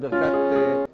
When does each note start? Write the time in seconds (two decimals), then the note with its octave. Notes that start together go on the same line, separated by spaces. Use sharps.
0.12 C#4 F4
0.33 G#4
0.55 G#4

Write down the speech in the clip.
ברכת אה,